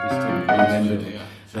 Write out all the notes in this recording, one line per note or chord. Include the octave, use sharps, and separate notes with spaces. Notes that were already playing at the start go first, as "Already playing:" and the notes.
Already playing: C#5 F5
C3
F3
G#3 D#5 F#5
D#5 F#5